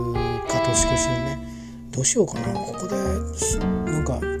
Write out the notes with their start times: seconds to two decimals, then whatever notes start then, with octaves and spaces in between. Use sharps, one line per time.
0.14 G#4
0.46 E4
2.36 A#2
2.55 G#5
2.74 D#5
3.42 A4
3.61 F#2